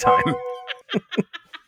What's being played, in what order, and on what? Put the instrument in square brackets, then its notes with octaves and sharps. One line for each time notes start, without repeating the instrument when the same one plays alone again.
[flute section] B4 F#5 C6